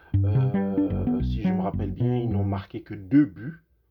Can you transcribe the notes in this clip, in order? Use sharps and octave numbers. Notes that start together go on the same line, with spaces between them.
G2
C3
G3
D4
F#1
B3
B1
F#3
F#1
B2
G2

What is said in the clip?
Euh, si je me rappelle bien, ils n'ont marqué que deux buts